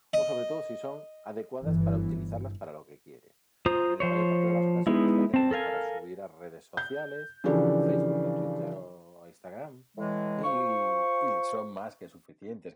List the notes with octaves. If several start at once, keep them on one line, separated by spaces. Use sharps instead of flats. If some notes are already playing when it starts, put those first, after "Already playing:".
D#5
G1 E3
F4 C5 A#5 D#6
F3 C5 C#5
G#3 B3 D#4 E4
C4 A5
A4 A#4 F5 G#5
G6
C#3 E3 F3 D4 G4 A4
A2 E3 G#3
F4 C5 C#6